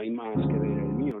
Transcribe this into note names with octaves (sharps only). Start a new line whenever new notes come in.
D2 C#3 F3 G#3